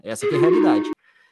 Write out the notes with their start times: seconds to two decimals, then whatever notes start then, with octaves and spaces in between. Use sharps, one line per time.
0.22 G#4
0.32 F4
0.42 F#4
0.52 D#4